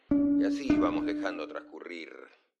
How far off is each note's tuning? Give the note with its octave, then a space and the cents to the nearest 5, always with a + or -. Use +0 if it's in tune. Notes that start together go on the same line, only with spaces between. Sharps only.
D4 -45
D4 +25